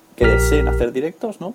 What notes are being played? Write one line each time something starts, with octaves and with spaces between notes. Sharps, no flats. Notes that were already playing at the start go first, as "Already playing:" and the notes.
A#1 G4 A#4 F6 B6